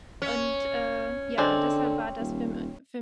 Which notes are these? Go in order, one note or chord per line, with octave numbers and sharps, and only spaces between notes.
C#4
D3 G#3 C4 D5
D#1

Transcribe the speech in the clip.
Und äh, ja, deshalb war das für, für